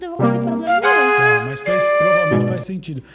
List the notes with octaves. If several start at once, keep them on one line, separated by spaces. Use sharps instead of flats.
C3 G3 A#3
F5
G#4 F5 F#5 C6
D5 C7
G#2 B2